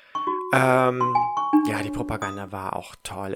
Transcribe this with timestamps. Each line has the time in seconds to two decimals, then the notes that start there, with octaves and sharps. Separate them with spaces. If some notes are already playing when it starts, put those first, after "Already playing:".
0.15 C#6
0.27 F#4
0.69 C#5
1.01 C6
1.15 G#5
1.37 C#6
1.53 D4
1.74 C#5
2.22 D#6